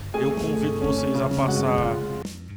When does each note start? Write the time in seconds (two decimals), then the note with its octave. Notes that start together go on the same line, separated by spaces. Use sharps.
0.14 A3 G#4 G#5
0.31 A3
0.48 A3
0.64 A3
0.81 C#4
0.98 C#4
1.14 C#3
1.31 C#4
1.48 G#3 F#4 F#5
1.65 G#3
1.81 F4
1.98 F4